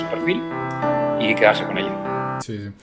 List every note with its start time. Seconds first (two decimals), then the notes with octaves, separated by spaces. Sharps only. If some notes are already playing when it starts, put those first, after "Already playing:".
Already playing: E3 E4
0.21 E3
0.51 C3
0.82 A3 D4
1.12 C3
1.43 E3
1.74 G3
2.05 C3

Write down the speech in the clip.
su perfil y quedarse con ello. Sí,